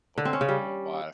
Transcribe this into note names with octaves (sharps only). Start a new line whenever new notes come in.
D3
C4
C#4
C#3
G3